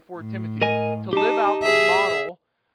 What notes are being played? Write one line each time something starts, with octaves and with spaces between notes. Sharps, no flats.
A2
A#4 D#5 G#5
D#4 G4 A5
G#4 E5